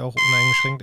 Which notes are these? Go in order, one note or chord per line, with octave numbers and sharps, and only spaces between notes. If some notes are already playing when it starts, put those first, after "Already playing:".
C6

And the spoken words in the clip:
auch uneingeschränkt